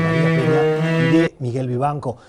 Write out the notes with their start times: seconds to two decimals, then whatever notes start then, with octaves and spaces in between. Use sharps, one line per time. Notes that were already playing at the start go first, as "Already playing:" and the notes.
Already playing: E3
0.43 D#3
0.80 E3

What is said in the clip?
María Peña y de Miguel Vivanco.